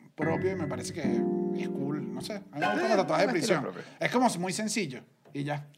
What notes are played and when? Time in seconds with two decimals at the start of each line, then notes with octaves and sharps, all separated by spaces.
0.22 G1 G#2 F#3 G#6 A6 B6
1.04 F3 G3 A#3 C4 D4 F4
2.62 C5 F5 F#5 G#5 A5 C6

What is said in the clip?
propio y me parece que es cool. No sé, a mí me gustan Sí, los tatuajes de prisión. Es como muy sencillo y ya.